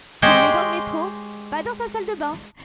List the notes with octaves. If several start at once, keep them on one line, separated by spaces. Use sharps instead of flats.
G#3 G4 C5 C#5 D#5